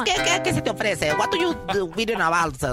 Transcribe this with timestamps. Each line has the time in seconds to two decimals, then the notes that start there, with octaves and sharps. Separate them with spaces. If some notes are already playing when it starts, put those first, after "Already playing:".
0.17 C3 D#4 E5 G5 C6
1.10 G4 B4
1.40 F#5